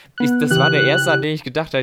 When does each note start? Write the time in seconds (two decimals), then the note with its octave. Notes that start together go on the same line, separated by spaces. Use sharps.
0.18 B3 F#6
0.50 C#3 E3 G4 F#6